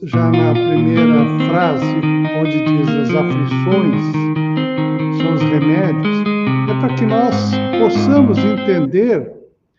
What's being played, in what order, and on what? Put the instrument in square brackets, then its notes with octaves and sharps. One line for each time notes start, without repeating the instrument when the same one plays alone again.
[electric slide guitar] A#2
F4
F4
A#2
A#3
D#3
C4
C4
D#3
D#3
D#4
D#4
D#3
A#3
F3
C3
C3
G#3
D#3
D#3
D#3
C4
D#3
D#3
C4
D#3
D#3
D#3
G#3
G#3
C3
C3
C3
C4
G#2
C4
F4
G#2
G#2
C4
C4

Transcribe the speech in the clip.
já na primeira frase, onde diz as aflições são os remédios, é para que nós possamos entender